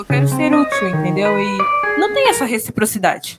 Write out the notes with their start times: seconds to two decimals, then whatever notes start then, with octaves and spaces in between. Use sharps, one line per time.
0.10 C#3
0.32 C4
0.53 D#5
0.72 C#5
0.93 D#3
1.25 B4
1.60 D5
1.83 G#4
2.25 A#4